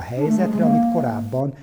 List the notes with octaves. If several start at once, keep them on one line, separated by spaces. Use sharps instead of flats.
D4
A3
G#3
G#3
A#3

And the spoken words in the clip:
helyzetre, amit korábban